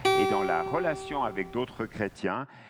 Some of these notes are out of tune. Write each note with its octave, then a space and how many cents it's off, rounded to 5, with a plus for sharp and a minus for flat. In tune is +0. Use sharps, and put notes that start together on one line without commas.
G4 -30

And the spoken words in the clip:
et dans la relation avec d'autres chrétiens,